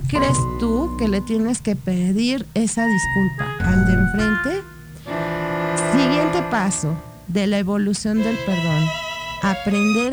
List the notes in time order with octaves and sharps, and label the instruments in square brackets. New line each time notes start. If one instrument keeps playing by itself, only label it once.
[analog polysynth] B1 [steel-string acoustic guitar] B3 D4 [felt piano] C6
[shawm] A#5
[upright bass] C3
[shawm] G#4
[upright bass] F1 G#2 [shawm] F#5
[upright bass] E4 [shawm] F4
[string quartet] E3 F3 D4
[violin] E4 C5
E5 B5
C#5 F5
D#6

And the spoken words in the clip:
crees tú que le tienes que pedir esa disculpa? ¿Al de enfrente? Siguiente paso de la evolución del perdón, aprender